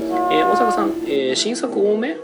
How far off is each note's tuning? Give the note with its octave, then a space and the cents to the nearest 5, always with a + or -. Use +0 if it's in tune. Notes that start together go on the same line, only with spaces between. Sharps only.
F4 +45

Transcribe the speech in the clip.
えー、大阪さん、えー、新作多め？